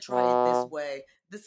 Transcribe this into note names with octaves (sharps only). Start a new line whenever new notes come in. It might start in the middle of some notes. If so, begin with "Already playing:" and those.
B2